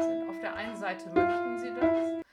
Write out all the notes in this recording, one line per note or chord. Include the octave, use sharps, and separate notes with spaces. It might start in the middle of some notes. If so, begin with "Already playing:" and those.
Already playing: E4
F4
E4